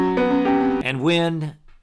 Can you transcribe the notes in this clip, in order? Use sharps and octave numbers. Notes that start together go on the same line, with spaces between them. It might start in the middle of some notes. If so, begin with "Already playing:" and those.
Already playing: F#3 C#4
B3
C#4
C#4 G4
C4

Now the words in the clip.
And when